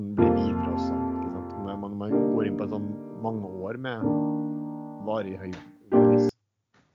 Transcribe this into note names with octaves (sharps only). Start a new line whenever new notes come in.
F2 C3 F3 A#3 F4
D3 G3 A#3 D#4
D#3 A#3 D4
A#2 G3 A#3 D4 G4